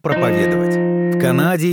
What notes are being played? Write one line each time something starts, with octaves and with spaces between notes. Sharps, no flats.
F3 D#4